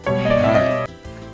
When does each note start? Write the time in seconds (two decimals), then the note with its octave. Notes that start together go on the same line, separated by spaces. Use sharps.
0.06 B2 G3 C#5
0.25 D#5
0.30 D5
0.44 E5
0.55 D#5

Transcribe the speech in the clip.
はい。